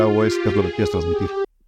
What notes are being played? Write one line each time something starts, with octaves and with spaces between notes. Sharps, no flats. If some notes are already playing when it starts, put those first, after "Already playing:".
Already playing: F4
G4
G#4
G4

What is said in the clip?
hago es qué es lo que quieres transmitir